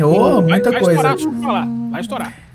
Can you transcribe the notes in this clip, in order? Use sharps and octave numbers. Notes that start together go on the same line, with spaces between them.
B4
A#4
F#4
D#4
A#3
A#3
G#3
A#3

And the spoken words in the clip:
Vai, oh, muita vai, coisa. Vai estourar falar, vai estourar.